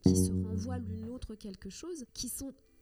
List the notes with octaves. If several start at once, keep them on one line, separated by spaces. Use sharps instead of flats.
F#2